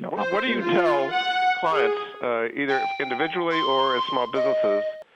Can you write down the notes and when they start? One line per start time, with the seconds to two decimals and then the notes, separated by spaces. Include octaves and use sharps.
0.18 C5
0.59 F4
1.11 F#5
1.71 G#4
2.69 G5
3.51 C6
4.35 D#5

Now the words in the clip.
know. What do you tell clients, uh, either individually or as small businesses,